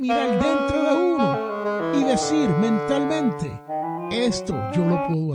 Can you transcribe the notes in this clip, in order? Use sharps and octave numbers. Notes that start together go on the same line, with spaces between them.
A#3
B3
C#4
C#4
A3
G#3
G#3
E3
D#3
D3
D#3
E3
F3
F#3
F#3
C4
D4
C#4